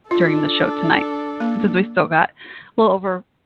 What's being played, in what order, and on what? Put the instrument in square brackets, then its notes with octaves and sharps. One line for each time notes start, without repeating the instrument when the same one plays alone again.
[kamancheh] D4 A4 [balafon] F4
[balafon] A#3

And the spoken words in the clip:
during the show tonight, since we still got a little over